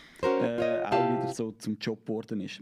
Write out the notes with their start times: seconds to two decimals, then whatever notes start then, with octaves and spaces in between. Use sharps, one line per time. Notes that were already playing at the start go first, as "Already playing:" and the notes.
0.23 C#4 F#4 A#4 C5
0.58 F4 C#5 D#5
0.91 C3 E4 F4 G4 F5 A5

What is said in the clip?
äh, auch wieder so zum Job geworden ist.